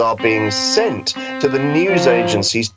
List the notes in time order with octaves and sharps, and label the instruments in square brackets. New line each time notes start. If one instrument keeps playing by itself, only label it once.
[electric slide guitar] C4
C4
[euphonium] F3 [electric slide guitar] F#3 A#3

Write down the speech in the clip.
are being sent to the news agencies